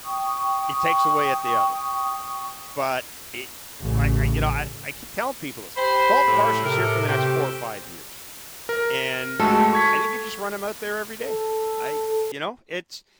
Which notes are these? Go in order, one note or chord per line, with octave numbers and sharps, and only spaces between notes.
G5 C#6 D#6
A1 C#3
G4 C5 G5 B5
A2
A2 C3 A4 A#4
A3 C4 G4
A#4
G#3 A3 F#4 A4
C#6 G#6 B6
A4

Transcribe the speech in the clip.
he takes away at the other. But it, I, I, you know, I, I keep telling people this: Daulton Varsho's here for the next four or five years, and I think you just run him out there every day. I, you know, it's